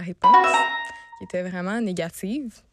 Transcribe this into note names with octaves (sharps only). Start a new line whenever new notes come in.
B5
F#4
E5
A#5